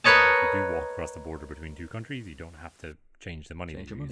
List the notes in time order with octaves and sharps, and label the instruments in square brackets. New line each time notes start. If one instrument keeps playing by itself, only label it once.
[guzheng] A#4 B4 C#5 D#5 A5